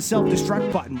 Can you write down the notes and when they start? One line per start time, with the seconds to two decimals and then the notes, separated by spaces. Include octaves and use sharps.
0.14 D#3 G#3 C#4 F#4
0.56 G#3 B3 G#4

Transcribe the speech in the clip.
self-destruct button.